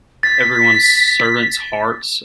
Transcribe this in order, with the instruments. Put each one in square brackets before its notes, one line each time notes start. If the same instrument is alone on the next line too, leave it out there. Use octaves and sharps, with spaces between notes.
[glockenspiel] A6 [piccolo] B6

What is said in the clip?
everyone's servants' hearts.